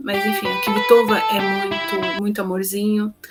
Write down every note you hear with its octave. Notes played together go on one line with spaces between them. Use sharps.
G4
B4
A4
B4
A4
G4
E4
E4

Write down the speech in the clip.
Mas, enfim, a Kivitova é muito, muito amorzinho.